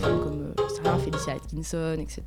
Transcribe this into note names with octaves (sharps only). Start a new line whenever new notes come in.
A#2 F3 G#3 A#4 C#5
G#4 C5
C3 G3 G4 A#4
A#4 C#5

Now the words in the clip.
femmes comme, euh, j'en sais rien, Felicia Atkinson, etc.